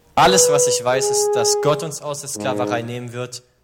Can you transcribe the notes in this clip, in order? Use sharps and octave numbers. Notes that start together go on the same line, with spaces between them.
B4
G#4
G#2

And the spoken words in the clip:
Alles, was ich weiß, ist, dass Gott uns aus der Sklaverei nehmen wird,